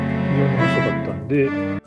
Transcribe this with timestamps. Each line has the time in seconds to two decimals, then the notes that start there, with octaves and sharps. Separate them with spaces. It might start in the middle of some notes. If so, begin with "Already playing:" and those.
Already playing: F2 C#3 F#3 A3 C4
0.58 E4
1.44 G2 D#3 D4